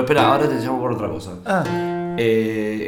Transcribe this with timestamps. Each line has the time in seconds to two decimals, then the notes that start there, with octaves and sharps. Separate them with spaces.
0.18 D#4 E4
1.65 F3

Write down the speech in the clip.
espera, ahora te llamo por otra cosa. Ah, Eh,